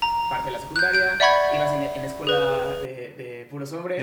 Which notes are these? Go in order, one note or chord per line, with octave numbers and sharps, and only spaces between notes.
A#5
F#6 G6
G6 D7
D5 E5 F#5 B5 C#6 G#6
G#4 B4